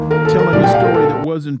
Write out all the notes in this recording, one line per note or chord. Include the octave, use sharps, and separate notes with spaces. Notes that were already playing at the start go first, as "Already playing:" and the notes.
Already playing: D#2 D#3 A#3
A#4
A4
A#4
C2 A#2 G3 D5
G5
F5
A#4
A4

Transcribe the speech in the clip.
telling a story that wasn't